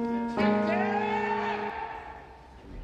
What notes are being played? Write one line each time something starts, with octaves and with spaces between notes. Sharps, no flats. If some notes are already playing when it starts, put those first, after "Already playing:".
Already playing: A#3
G#3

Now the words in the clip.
Detective!